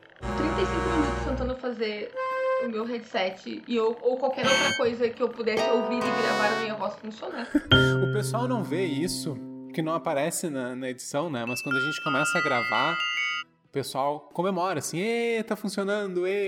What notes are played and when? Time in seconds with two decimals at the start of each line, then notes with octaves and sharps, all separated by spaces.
0.23 B1 A#2 F#3 G#3
2.16 C5
4.44 A2 F#3 G6 C#7
5.57 B3 G4 A4 D#5 E5 A#5
6.01 C#3 G#3 F#4
7.71 C3 F6 G7
11.47 E7
11.71 F6
12.06 D#6
12.19 E7
12.36 B6
12.55 C7
12.75 F#7
13.00 F7
13.17 C#7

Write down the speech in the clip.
35 minutos tentando fazer o meu headset e ou, ou qualquer outra coisa que eu pudesse ouvir e gravar a minha voz funcionar. O pessoal não vê isso, que não aparece na, na edição, né? Mas quando a gente começa a gravar, pessoal comemora, assim, ê, tá funcionando, ê.